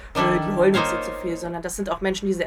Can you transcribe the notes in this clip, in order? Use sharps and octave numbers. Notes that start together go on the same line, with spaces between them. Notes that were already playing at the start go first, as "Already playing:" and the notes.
D#3 G3 D4 E4 A4
A#3 D#4 F4 C5 C#5 F5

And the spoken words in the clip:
äh, die heulen uns jetzt zu so viel, sondern das sind auch Menschen, die sehr